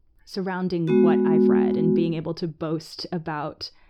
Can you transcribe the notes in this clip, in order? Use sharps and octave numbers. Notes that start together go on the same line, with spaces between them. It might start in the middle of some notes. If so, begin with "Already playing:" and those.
G#3 B3 F#4